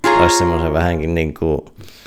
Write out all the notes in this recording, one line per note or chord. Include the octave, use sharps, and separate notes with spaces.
F4 G#4 C#5 A#5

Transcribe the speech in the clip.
Olisi semmoisen vähänkin niin kuin